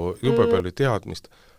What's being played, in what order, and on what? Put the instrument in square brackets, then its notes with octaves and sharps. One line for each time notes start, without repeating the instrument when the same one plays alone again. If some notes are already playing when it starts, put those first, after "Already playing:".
[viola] A#3